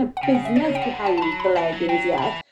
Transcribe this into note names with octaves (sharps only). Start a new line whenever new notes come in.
F#5
C#3 G5
F#5
E5
D3 D5
C#5
C#3
G5
D3 F#5
A5
A5
F#3 B5
A5
B5
E3 A5
F#3
F#3 G5
D3 B5
E3 A5